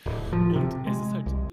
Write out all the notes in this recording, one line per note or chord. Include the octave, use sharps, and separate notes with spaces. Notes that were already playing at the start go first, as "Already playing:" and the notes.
D1
F3
C3
G#3
C2